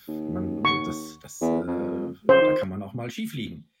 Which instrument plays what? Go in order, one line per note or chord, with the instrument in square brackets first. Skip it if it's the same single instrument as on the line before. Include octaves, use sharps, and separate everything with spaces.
[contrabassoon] D#2
[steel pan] C#6
[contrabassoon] E2
F2
[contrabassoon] C#3 [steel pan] C5
[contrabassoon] D#3